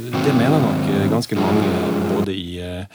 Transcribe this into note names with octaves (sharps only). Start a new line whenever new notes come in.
G#2 D#3 F#3 C4 F#4
F#2 F3 G#3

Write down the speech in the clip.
det mener nok ganske mange, både i